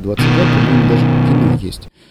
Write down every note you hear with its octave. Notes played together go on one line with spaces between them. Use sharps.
B2 D#3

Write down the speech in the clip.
22», по-моему, даже кино есть